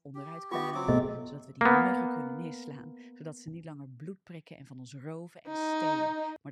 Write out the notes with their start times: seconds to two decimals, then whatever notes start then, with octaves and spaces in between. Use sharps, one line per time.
0.15 G4
0.51 B3 F4 G4 E5 C#6
0.75 F#3 C4 D6
0.88 B2 A3 G#4 C5 D#5
1.61 A#3 B3
5.48 D#4